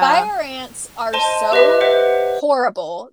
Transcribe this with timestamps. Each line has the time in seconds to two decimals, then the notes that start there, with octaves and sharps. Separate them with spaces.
1.13 C5 D#5 A5 C6 D#7
1.52 G4 B4 D#5 E5
1.81 B4 C5 E5 F#5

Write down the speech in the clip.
fire ants are so horrible.